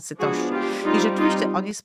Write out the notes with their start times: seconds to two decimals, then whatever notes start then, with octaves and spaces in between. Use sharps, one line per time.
0.20 F3 G#3 B3 D4 F#4 G#4
0.53 F4 G4
0.85 G3 C4 D#4 F4
1.18 D#4 F4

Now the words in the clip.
sytości. I rzeczywiście on jest